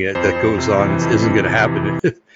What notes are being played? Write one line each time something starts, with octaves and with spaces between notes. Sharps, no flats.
F2 C5
F2
C3
E3
F2
F2
C3
E3